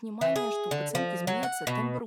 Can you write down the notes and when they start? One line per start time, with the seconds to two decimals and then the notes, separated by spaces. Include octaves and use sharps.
0.21 E3
0.36 G#4
0.71 D3
0.95 F3
1.27 F#3
1.43 F#5
1.67 B2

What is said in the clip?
внимание, что у пациентки изменяется тембр